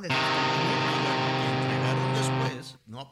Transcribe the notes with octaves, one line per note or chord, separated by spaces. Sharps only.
C3 D#3